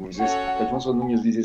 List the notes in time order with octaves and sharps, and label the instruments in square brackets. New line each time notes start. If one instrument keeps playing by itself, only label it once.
[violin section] C#4 F#4 A4 C#5 [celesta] F#5
[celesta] F#5
G#5
G#5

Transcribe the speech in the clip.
Moisés. Alfonso Núñez dice,